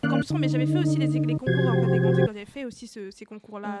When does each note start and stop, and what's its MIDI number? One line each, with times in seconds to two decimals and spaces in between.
0.03 0.22 51
0.03 0.22 58
0.03 0.22 61
0.03 0.22 74
0.03 0.22 77
0.03 0.22 90
0.30 1.37 50
0.30 1.37 63
1.47 2.26 48
1.47 2.26 53
1.47 2.26 66
1.47 2.26 67
1.47 2.26 72
1.47 2.26 92